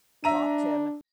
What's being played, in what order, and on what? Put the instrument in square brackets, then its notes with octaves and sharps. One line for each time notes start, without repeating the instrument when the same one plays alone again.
[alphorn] D4 [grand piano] E5 A#5 D#7